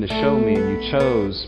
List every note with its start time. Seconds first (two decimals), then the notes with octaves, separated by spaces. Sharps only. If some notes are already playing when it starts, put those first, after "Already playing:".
0.10 A3
0.55 B3
1.00 B3